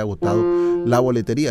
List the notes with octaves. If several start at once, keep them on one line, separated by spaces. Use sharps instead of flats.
F3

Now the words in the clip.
agotado la boletería.